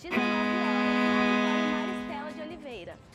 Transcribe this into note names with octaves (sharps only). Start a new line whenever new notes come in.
G#3 B3